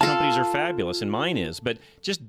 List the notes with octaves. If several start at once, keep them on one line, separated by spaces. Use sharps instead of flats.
F4 A4 F5 A5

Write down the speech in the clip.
companies are fabulous, and mine is, but just